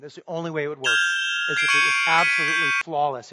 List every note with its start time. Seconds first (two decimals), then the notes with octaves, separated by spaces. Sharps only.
0.84 F6 G6 G#6 E7 F7 G7
1.57 G#6 C7 D7
1.68 C#6 G6 G#6 C#7 D#7 F#7
2.18 B6 D#7
2.48 G6